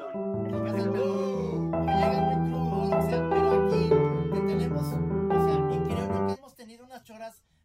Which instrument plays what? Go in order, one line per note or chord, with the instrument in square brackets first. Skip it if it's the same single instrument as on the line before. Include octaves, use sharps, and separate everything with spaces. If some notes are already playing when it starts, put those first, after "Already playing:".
Already playing: [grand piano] E5
G3
A2
A2 D5
G3
G3
G3
E2
E3
E2 E5
G5
G3
E5
E2
G5
E3
E2
G3
E2 E5
E3 B4
E2 G4
G3 B4
E2 A4
D3 A4
E2
G3
E2
D3
E2
G3
E2 G4
D3
E2
G2
G2